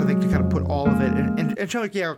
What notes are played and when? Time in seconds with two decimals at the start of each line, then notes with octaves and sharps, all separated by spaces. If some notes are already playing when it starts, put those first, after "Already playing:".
Already playing: F#3 G#3
0.33 F2 C#3
0.85 F2 C#3 G#3 A#3